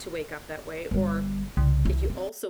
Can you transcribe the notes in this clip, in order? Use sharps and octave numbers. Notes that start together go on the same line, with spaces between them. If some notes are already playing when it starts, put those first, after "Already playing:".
G1 G3
C2 C#3
D#3 E4
C4